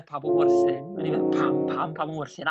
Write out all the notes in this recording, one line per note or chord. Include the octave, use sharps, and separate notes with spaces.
A2 C#3 F4
G#2 D#3 F#3 C#4